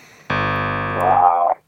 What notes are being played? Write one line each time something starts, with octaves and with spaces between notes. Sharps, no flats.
G1